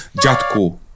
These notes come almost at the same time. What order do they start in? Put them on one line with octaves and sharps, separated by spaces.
C#5 D5 F5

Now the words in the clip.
dziadku,